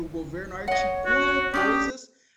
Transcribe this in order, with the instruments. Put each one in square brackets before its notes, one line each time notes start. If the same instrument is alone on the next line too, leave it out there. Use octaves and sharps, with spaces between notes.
[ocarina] C#5 [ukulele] D#5 F#5
[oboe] F#4
[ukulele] C#4 D4 G5 [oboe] G4 [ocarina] D#6